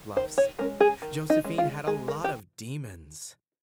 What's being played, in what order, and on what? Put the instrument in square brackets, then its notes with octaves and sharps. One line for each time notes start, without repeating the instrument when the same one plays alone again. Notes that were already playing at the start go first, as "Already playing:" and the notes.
[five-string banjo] D#3 C5
C#5
G#3 C#4 A#4
G#4
D#3
D#4
G#3 C#4
F4
G#3 G#4
A#4
G4